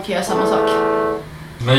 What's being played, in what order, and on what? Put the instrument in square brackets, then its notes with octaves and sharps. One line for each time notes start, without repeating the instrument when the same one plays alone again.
[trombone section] E2 A3